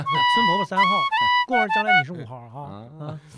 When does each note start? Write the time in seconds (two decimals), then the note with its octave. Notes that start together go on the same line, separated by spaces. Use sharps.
0.06 C#6
0.15 B5
0.77 B5
0.83 C#6
1.11 A5
1.17 B5
1.51 F#5
1.69 A5
1.87 F#5